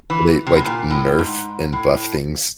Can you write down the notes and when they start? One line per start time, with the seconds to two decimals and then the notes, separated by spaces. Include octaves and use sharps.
0.10 E3
0.47 C3
0.56 A2
0.64 A#2
0.90 A2
1.18 G#2
1.73 A2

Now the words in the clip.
they like nerf and buff things